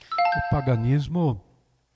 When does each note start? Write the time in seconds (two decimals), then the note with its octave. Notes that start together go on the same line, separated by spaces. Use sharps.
0.12 E6
0.18 F5
0.25 A5
0.32 G6